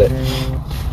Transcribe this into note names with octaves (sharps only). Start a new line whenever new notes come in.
C3